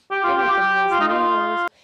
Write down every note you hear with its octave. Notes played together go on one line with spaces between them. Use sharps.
G4
F4
G4
G4
F4
D#4
F4